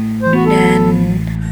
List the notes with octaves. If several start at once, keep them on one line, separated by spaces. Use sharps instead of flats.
C5
F#4
A4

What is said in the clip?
Dan